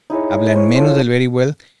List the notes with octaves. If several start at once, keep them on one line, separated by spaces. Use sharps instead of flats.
D#4 E4 G#4 C#5
C5 C#5
F3 A4 C5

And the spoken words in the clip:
hablan menos del very well